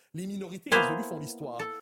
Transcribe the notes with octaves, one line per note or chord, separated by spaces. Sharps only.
A#3 B3 E4 C5 F5 G#5
A4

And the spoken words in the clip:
les minorités résolues font l'histoire.